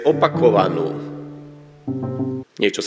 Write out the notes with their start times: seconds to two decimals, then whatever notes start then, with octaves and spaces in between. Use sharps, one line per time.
0.13 D3 D4
0.34 E3 E4
0.56 D3 D4
1.87 C3 C4
2.02 C3 C4
2.19 C3 C4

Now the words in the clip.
opakovanú, Niečo